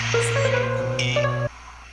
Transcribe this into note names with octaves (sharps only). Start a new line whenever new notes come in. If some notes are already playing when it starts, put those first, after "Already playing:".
Already playing: A#2
A#4
A#2 C#5
C5
B4
C5
B2
D5
C#5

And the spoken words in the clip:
Sí, puta madre. Y,